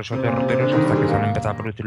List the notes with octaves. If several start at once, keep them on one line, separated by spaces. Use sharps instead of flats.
C3
A#2
C3
C3
D3
D#3
G3
G#3
A#3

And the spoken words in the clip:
esos derroteros hasta que se han empezado a producir